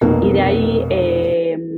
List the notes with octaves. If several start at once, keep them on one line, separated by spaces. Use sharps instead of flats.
F1 B1 B2 A#3